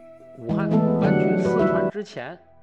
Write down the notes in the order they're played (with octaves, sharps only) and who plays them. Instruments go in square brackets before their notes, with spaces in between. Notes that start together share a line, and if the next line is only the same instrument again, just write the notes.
[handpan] E3 G#3
E3 G#3 A3 B3 A4
D3 F#3 G3 A3 F#5
F#4 B4
G3 E4 E5